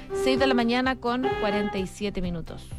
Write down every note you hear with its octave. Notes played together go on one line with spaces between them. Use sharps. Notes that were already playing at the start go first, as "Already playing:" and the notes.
G4
G#4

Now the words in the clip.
6 de la mañana con 47 minutos.